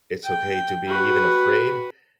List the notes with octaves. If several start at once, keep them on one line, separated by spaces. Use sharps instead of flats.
G5
F#4 B4